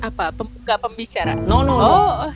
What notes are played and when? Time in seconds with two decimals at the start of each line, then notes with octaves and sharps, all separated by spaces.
1.24 G1 A2 D7
1.49 E2 A2 C#3
1.69 C3 B5
1.88 F#5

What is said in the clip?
Apa? Pembuka pembicara? No no no. Oh.